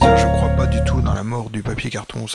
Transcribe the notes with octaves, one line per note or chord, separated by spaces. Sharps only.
D1 C4 A#4 C#5 F5 A#5